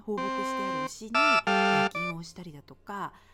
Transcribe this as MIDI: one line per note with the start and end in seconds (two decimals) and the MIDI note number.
0.18 0.87 60
1.15 1.39 76
1.15 1.39 81
1.15 1.39 86
1.15 1.39 88
1.15 1.39 89
1.47 1.87 55
1.47 1.87 69
1.47 1.87 77
1.95 2.11 74